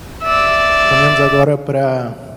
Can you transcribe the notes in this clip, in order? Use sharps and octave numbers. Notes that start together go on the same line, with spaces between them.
D5 E5